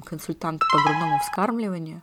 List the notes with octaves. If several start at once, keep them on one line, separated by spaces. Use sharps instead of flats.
E6
C6
B5
G#5